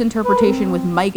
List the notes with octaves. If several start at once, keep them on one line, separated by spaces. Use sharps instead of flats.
B4
A#4
C4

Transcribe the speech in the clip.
interpretation with Mike